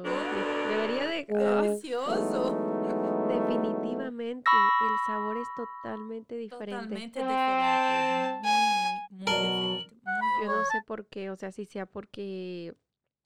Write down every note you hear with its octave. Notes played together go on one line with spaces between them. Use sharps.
D2 B2 D3 D4
G#3
E3 F#3 G#3 A3 B3 D#4
B5 C#6 E6 A#6
C4
A5
G#5
B2 F#3 A#4 D5 A5 F#7
F#5
B5
C#5
A5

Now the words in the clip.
Oh, Debería de... ah, Delicioso. definitivamente, el sabor es totalmente diferente. Totalmente diferente. Muy, muy, muy diferente. Muy, Yo oh, no sé por qué, o sea, si sea porque,